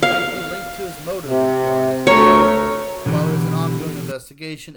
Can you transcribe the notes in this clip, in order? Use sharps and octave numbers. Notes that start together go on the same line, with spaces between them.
F5
C3
D2 A3 A#4 C#5
B2 D3 E3 G4